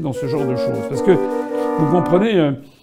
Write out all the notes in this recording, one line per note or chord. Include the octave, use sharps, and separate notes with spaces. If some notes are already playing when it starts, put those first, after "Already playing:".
B4
A#4
A#3 C#4 G4
C#5
C#5
B3 D4 A#4
G4
A#4
B4
B3 D4 A#4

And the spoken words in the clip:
dans ce genre de choses. Parce que, vous comprenez, euh,